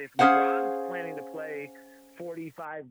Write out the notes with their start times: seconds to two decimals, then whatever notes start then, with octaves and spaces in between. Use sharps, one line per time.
0.19 C#4 G#4 C5 F5 F#5